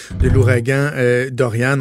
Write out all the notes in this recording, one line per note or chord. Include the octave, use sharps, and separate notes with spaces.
F2
E2
G#2